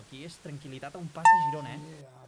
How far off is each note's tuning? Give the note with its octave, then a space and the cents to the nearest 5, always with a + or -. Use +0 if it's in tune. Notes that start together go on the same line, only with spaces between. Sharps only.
A5 +40